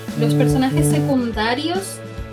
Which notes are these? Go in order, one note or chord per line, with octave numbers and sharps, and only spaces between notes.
D3
D3